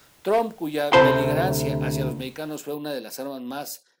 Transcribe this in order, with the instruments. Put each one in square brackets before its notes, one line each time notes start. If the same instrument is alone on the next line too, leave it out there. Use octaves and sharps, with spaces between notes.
[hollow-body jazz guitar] D2 C3 C5 A5 B5 C6